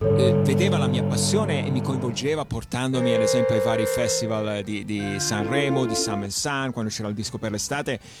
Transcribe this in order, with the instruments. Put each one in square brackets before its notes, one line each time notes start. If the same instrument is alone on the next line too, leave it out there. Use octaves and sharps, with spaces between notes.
[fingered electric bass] G#2 D3 G3 [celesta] A4 C#5
[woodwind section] E3 A#4 C5
[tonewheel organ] D3 G6 [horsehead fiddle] F4
[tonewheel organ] C#4 E4 A4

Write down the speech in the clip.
eh, vedeva la mia passione e mi coinvolgeva portandomi ad esempio ai vari festival di, di Sanremo, di Sun Sun, quando c'era il disco per l'estate.